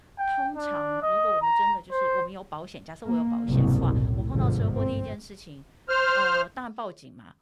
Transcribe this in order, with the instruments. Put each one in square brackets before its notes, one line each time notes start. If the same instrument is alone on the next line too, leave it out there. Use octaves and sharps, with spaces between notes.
[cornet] G5
D4
D#5
A#5
C5
[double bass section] A#3
F#1 C2 G#2 B2
A2
G1 G#2 B2 D3 F3
C4
[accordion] C5 F6